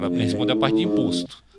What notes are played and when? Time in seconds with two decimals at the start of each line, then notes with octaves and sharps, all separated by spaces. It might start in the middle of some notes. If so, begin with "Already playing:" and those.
Already playing: F2
0.33 G#2
0.50 A2
0.67 A2
0.84 G#2
1.01 F2